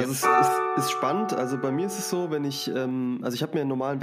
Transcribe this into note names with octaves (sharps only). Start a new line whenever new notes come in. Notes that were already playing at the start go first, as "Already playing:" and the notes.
F#4 A4 D6 D#6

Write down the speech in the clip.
Also es ist, ist spannend. Also bei mir ist es so, wenn ich, ähm, also ich habe mir einen normalen